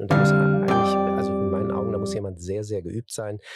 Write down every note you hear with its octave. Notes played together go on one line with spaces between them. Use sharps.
F2 D3 G3 F5
F2 D5 G5